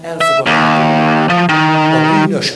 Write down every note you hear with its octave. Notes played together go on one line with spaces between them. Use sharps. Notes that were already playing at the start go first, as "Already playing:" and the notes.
E5
D#2
F3
D#3